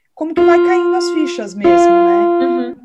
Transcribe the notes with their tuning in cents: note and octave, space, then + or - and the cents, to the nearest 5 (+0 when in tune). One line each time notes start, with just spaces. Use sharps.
F4 -5
F4 -20